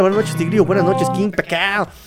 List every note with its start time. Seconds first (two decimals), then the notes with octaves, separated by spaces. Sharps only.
0.12 B1 D#3 B4
0.73 C4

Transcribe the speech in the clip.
Buenas noches, Tigrillo, buenas noches, King Pacao.